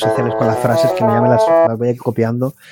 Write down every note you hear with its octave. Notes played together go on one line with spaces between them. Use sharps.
A2
G#2
A2
A2
B2
E3
F#3
A3
G#3
A3
A3
E3